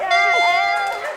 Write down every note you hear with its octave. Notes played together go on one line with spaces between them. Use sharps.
F5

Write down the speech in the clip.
Yes!